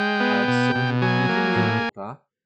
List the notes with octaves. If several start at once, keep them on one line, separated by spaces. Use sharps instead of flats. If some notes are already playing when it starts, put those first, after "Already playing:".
Already playing: G#3 G5
B3
B2
B2
F#3 G#5
A#3
A2